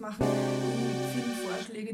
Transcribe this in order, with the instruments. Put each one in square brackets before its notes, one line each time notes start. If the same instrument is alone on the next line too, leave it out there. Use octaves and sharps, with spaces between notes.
[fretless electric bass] C3 [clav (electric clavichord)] G#3 D4 [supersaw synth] F#4 D5 G5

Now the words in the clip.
machen. Die vielen Vorschläge,